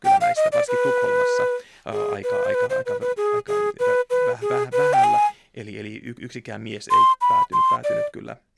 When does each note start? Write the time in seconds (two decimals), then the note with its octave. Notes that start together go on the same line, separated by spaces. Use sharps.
0.05 G5
0.21 F5
0.36 D#5
0.52 D5
0.68 B4
1.92 G#4
2.23 B4
2.45 C5
2.54 B4
2.70 C5
2.86 B4
3.01 B4
3.17 G#4
3.48 G#4
3.79 B4
4.10 B4
4.41 G#4
4.72 B4
4.93 G5
5.04 G#5
6.91 C6
7.21 B5
7.53 C6
7.84 D5